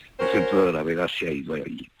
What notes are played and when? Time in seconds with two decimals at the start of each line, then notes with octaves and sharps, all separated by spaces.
0.19 C#4 F#4 A#4 C5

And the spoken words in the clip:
El centro de la gravedad se ha ido allí.